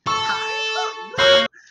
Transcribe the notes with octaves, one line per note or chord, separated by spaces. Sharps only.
A4 A5 C#6 E6
A#3 F#4 C#5 F6 G6 C7